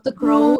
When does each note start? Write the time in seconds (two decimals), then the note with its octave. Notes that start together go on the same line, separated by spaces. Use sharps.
0.21 D4